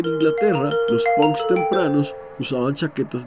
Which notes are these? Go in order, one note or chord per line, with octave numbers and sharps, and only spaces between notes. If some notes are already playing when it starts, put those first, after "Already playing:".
A#4
A#4
F5
A#5
A#4
A#4
F5
A#5
A4
G5
C5